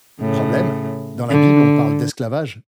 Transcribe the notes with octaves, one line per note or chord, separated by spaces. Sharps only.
A2 C#3
D3